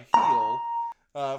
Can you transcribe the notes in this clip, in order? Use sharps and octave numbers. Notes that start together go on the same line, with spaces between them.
A#5